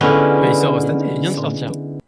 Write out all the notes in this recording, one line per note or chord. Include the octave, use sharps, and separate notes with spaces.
D3 G#3 B3 C#4 E4 F4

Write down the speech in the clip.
Bah, il sort cette Il- année. il vient de sort sortir.